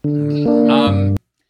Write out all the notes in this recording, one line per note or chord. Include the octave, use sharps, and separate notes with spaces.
D3
A#3 D4
G2